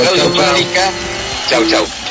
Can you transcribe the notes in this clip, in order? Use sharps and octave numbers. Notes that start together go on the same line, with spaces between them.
A2 F3 F#3 A3 D4
A#2 E3 F#3 B3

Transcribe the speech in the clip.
Claudio. Párica, chau, chau.